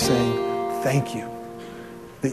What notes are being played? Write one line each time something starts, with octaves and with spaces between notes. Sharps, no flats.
A#3 F4 G4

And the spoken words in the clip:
saying, Thank you that